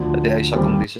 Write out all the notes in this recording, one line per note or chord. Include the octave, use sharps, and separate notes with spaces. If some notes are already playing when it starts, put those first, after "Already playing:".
Already playing: D2 D3 F3
D#2 D#3 G3 C4 G4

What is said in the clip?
هذه عايشة قنديشة